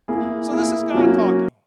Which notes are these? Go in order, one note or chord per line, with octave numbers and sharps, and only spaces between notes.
A#3 E4 G#4
A#3 E4 G#4
F#3 A#3 C#4 F#4